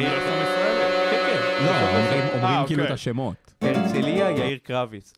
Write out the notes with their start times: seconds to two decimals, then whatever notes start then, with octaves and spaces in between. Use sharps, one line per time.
0.02 G2 F3 F#3
3.61 A3 B3 C#4 D5
3.74 F#3 G#3 E4 F5
3.90 D2 F4
4.02 D3 B4 D#5
4.15 G4 A4 D5
4.36 F#2 B2 E3